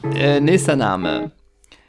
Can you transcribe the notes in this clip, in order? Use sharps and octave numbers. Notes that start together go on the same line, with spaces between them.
C#3 E4 G#4 A4
D#4 G#4